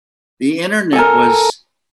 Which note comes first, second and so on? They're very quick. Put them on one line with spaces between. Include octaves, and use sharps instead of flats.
A4 G#5 A#4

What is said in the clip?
the internet was